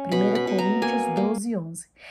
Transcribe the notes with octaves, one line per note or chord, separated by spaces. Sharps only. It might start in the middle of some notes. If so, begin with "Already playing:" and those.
Already playing: C#4
B2 B5
B5
B2
A#5
A#3 G#5
A#3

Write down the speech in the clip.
1 Coríntios 12, 11.